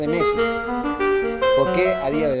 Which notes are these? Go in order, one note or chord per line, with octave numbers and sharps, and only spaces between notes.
A#3
G#4
A#3
B3
D4
G4
A#3
C5
F#3
E5
A#3